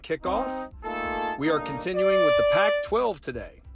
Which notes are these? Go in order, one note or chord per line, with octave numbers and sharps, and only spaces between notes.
C4 D#4
A3 A#3 D#4 F4 G#4 A4
G1 D3 A#3 D4 D#4
D5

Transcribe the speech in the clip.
kickoff. We are continuing with the Pac 12 today.